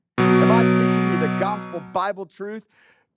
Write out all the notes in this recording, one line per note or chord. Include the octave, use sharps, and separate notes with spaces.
B2 F#3